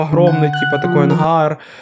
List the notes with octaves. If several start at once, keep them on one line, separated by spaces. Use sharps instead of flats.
D3
F#5
F#6
F3
A#4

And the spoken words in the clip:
огромный, типа, такой ангар,